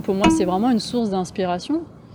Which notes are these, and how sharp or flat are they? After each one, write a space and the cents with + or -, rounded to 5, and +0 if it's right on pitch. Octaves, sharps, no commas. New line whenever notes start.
E4 -40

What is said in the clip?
Pour moi, c'est vraiment une source d'inspiration.